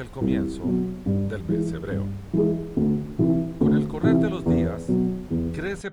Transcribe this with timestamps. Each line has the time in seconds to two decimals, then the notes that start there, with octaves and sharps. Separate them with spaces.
0.21 C2
0.63 B2 F#3
1.06 G2
1.49 E3 G#3
1.91 G2
2.33 E3 G#3
2.76 D2
3.18 C3 E3
3.61 D2
4.03 C3 E3
4.46 E2
4.88 B2 F#3
5.30 E2